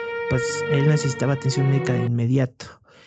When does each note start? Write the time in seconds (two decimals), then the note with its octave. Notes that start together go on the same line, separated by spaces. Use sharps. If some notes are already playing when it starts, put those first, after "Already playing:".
Already playing: A#4
0.42 G2 D3 A#3 C#4
0.98 A#4
1.53 C#3 E3 G3 F#4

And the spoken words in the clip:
pues él necesitaba atención médica de inmediato.